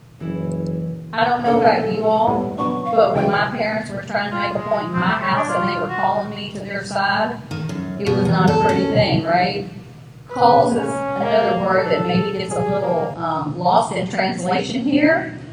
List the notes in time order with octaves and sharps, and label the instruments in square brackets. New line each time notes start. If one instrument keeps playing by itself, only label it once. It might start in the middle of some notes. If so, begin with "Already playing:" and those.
[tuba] F#1 [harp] E3 E4
[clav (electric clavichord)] A#3 C#4 D4 [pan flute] A4
[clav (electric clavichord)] A2 G3 B3
[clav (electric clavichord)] F#3 B3 D4 [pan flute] C#6
[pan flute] F5
[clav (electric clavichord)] C#3 E3 G#3 [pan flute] G5
[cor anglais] F4
G#3
C4
A3
C#5
D4
F4
F#4
[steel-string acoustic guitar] D#3
F#2
B2
E2
A4
C#4
[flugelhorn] B4
C#4
A#3
A4
G#4
A#3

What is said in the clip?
I don't know about you all, but when my parents were trying to make a point in my house and they were calling me to their side, it was not a pretty thing, right? Calls is another word that maybe gets a little um, lost in translation here.